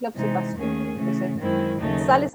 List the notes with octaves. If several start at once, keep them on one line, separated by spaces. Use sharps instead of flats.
C3 E3 G#3 D#4
D#2 D#3 A3 C#4 G#4
C#3 E3 A3 C#4
F#2 D#3 G#3 C4 E4
D#2 C#3 F#3 A3 D#4